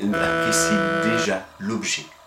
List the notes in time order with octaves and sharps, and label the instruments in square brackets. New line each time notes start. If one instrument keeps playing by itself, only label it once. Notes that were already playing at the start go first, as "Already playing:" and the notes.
[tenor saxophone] E3